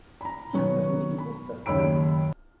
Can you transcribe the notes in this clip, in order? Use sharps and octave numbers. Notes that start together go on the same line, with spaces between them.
A#5 B5
B2 D#3 F#3 B3 C#6
B5
F#1 D#2 C#5 B5 E6 D7